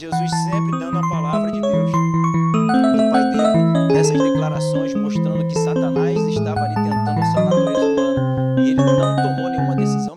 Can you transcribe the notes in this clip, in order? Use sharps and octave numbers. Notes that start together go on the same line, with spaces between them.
E3 F#5
E3 A5
E3 C#6
C4 D#6
E3
C6
E3
G#3 E5
G#3
C#5
E3
E3 C6
E3
C#6
E3
A3 D#6
C4 F#5
E5
A3 E5
C4 F#5
A3 D#5
E5
E3
C#4 D#5
D#3 G#4
A4
C#4
C5
D#3
D#3
C#4
G#3
E3
E3
E3 A4
C4 C5
E3 G#4
G#3 A4
A2 G#4
A2 F#5
G#3 A5
A2 A5
F#5
E3
A5
F#3 D#5
C5
C#4
D#5
C5
C#4 A4
C#4 C5
C3
C3
C4
C#3 C#5
C5
C#3 D#5
C4 F#5
C4
C#3
G#3